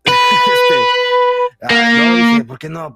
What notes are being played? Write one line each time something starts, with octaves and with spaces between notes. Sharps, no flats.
B4
A#3